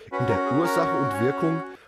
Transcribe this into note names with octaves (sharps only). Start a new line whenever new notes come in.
C#4 F#4 B4
A#4
G#4
C#4 F#4 A#4
C#4 F#4 C#5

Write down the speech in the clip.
in der Ursache und Wirkung